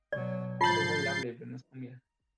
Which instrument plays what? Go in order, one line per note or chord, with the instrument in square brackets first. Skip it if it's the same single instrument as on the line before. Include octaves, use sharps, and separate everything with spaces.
[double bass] B2 F#3 [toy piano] D5
[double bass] G#2 F3 [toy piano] F4 [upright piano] A5 F#7 [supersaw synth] G6 A6 C7